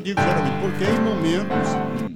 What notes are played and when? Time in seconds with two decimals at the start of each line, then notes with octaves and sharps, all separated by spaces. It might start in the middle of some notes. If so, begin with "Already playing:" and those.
0.17 A1 G2 D3 G5
0.84 G2 D3 A3 C4
1.50 A1 G2 D3 A3 C4 F#5
1.66 G5
1.73 F#5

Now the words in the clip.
digo geralmente? Porque em momentos Hum.